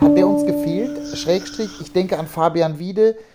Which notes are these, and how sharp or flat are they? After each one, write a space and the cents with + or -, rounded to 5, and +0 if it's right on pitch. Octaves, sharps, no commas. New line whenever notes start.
D4 -5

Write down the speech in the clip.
Hat der uns gefehlt? Schrägstrich, ich denke an Fabian Wiede,